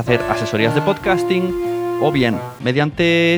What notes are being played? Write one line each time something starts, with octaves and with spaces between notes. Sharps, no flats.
D4 F4 C#5 D5 E5
D#3 D4
F4
B2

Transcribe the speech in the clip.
hacer asesorías de podcasting o bien mediante